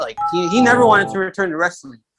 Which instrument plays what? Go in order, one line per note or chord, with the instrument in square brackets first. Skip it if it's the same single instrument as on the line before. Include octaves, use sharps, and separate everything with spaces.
[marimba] G#5 E6
[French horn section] A2 C3 E3 [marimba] G5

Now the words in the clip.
Like he, he never wanted to return to wrestling.